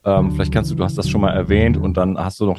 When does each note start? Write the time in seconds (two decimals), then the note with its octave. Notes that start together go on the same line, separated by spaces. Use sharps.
0.17 D2 D3 F#3
0.54 D3
0.61 C#3 E3
1.04 E1 D3 F#3
1.48 E2 C#3 F#3
1.60 G#3
1.70 D3 F#3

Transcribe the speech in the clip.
Ähm, vielleicht kannst du, du hast das schon mal erwähnt und dann hast du noch